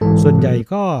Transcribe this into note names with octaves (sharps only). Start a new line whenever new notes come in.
G#2 E3 A4
B2 F#3